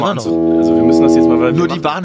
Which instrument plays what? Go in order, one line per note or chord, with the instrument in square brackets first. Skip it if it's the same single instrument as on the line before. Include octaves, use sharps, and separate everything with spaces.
[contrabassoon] E2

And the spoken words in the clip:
mal anzu- Also wir müssen das jetzt mal, weil Nur die Bahn